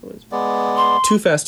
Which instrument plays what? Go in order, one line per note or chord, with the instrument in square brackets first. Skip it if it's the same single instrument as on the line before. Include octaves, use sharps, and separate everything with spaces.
[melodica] G#3 B3 D5
[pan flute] C6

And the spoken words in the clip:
always Too Fast,